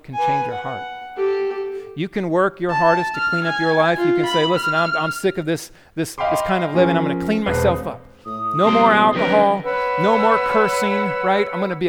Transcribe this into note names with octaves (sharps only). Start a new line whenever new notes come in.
B4 G#5
F#5
G4 A4
A5
F6
G#5
F4
B5
F6
D#5 F5 G5 B5 C6 D6
F3 C#4 G#4 A#4
E1 C4 B4 C7
A2 D#6
C#2 B2 G3 C4 C5 C6
D3 D#3 F#3 C#4 G4 A#4 B4
B4 C#5 F#5 E6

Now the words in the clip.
can change our heart. You can work your hardest to clean up your life. You can say, listen, I'm, I'm sick of this, this, this kind of living. I'm going to clean myself up. No more alcohol, no more cursing, right? I'm going to be